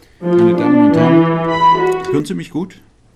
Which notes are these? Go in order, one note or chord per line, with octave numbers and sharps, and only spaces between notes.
F3
D4
E3
B5
F#4